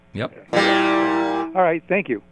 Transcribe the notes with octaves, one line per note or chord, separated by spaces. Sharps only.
A#2 G3 E4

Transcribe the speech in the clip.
Yep. Yep. good. All right, thank you.